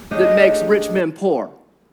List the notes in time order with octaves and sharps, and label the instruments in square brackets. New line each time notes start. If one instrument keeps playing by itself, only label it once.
[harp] G#3 A3 C#4 D4 G4 D#5